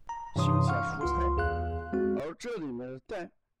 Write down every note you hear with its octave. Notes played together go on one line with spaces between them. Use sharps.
A#5
G2 C3 E3 C#5 C6 D#6
F5 F#5 C#6 F6
C#2 F4 C6
E2 G#4 F5 F#6
G#3 C4 F#4